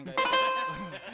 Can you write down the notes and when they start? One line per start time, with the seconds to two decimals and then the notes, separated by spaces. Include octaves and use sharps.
0.17 C5
0.25 B4
0.33 C5